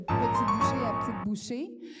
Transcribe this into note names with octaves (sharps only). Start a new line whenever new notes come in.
A#1 G#2 F3 A#3 C#4 A5
A#5
C6
C#6
A#1 G#2 F3 A#3 C#4 C#6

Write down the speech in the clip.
petite bouchée à petite bouchée.